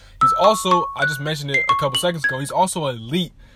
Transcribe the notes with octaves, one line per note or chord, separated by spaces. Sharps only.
E6
C#6
C#6
F#6
C7
C#6
F#7
G#6